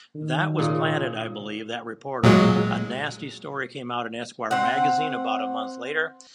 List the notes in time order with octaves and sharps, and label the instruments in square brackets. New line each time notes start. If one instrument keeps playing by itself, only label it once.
[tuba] D#3
[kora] A#2 C#3
[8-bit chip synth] A#2 F#3 G#3
[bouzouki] C4 F#5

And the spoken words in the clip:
That was planted, I believe, that reporter. A nasty story came out in Esquire magazine about a month later.